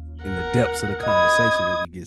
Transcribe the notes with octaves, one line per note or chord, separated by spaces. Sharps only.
A#4 F#5
D#5 B5 D#6 G#6